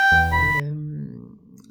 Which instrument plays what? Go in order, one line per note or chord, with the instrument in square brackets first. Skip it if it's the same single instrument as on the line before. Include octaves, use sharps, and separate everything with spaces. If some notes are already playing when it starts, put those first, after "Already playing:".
Already playing: [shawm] G5
[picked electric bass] E2
[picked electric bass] E1 [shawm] B5